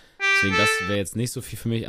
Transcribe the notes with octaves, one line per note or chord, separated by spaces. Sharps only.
G4
A4